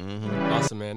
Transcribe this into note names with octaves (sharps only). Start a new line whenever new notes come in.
C#3 E3 G3 B4